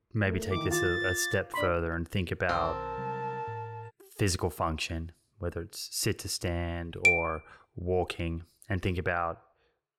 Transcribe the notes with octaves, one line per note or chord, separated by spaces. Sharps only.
A3 A#4
D#3 E3 D6
F4 D6 A6
D4 B5 C6
B1 D#3 C4 A#4 A5
C3 F#3 G3
A2
D7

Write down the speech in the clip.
maybe take this a, a step further and think about physical function, whether it's sit to stand or walking, and think about